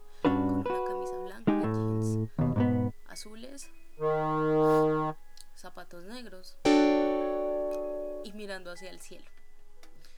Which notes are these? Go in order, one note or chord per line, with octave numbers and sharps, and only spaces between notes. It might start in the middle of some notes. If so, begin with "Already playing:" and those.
G2 D#3 C#4 D4 F#4 B4
F#4 B4
G#3 D#4 G4 G#4
A2 A3
D#2 B2
G#2 B2 B3
D#3
D4 F#4 A4 C#5 D5 G5